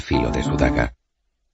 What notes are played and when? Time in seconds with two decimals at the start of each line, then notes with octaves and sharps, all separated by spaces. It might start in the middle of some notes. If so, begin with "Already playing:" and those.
0.13 D2 A5
0.29 D2
0.45 D3
0.61 D3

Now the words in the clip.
filo de su daga.